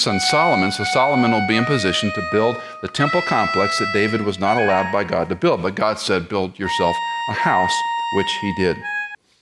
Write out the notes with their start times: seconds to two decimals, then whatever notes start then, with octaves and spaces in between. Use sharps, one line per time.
0.07 F#5
0.79 F#5
1.52 D#5
2.99 E5
4.46 F#5
4.58 G#5
4.69 A#5
6.65 A#5
7.37 A#5
8.83 G#5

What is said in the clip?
son Solomon, so Solomon will be in position to build the temple complex that David was not allowed by God to build. But God said, Build yourself a house, which he did.